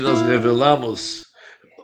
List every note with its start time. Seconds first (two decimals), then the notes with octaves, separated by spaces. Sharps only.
0.06 E4 F5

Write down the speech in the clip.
nos revelamos